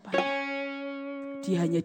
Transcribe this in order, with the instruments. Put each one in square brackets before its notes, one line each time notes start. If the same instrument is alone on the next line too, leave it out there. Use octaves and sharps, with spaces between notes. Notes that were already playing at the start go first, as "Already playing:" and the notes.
[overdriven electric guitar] C#4 [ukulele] C#5 G#5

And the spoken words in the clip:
pada. Dia hanya